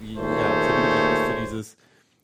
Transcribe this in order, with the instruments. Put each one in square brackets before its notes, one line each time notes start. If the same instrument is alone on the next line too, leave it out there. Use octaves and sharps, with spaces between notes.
[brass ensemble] D#2 A#2 A3 G#4 C5 C#5